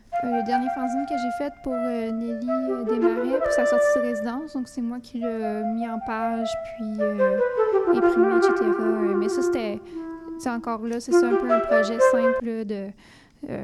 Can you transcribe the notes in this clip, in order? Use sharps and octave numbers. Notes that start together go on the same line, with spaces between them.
F5
G5
G5
F5
F5
F5
F5
E5
D5
E5
G4
A4
F4
B4
C5
E5
D5
E5
F5
F5
F5
G5
F5
E5
D5
C5
B4
A4
G4
F4
G4
F4
F4
G4
F4
G4
F4
G4
F4
G4
F4
G4
F4
G4
F4
G4
F4
E4
F4
G4
E5
D5
C5
C5